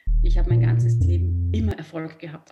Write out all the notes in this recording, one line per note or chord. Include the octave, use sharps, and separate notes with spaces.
D#1
A#2
F2